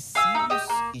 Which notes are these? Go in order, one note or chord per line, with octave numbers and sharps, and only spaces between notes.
F5 G#5 E6
D#4 E5
G4 D#5
A#3